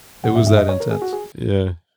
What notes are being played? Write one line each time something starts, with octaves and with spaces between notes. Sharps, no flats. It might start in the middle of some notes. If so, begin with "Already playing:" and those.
F#5
E5
E5
D#5
C#5
A#4
G#4
F#4
G#4